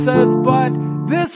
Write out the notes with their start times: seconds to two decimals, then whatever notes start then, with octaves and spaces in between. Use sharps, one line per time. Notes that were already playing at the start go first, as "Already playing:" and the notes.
Already playing: D3
0.14 F3 A3 F4 A4
0.48 D3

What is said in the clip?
says, but this